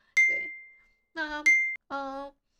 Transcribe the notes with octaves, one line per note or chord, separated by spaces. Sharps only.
C7
C7